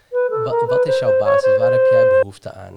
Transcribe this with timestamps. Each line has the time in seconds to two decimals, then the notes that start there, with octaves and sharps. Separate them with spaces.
0.13 B4
0.30 A4
0.50 A#4
0.68 B4
0.87 C5
1.05 C5
1.24 C#5
1.42 C5
1.61 C5